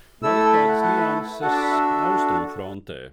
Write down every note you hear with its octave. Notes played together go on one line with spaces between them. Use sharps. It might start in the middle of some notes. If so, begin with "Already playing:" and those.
A3 E4 A4 E6
A5
B5
F#5
F#5
B4
D4 F#4 A4 F#5
A5
D6
B5
E5